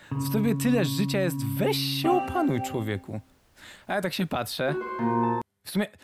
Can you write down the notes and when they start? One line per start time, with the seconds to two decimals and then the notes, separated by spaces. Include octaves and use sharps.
0.11 C#3
2.05 C4 G4 D5 G5
4.68 F#4
4.81 C5
4.99 A#2
5.23 A5